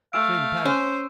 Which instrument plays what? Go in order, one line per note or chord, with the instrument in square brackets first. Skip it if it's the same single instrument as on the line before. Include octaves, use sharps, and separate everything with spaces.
[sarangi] A3 [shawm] F5 [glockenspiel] E6 D7
[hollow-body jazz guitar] C#4 [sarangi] C5